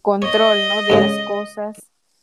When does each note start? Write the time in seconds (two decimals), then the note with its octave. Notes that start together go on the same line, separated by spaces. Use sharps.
0.22 C#5 D#5
0.90 G2 C#3 G#3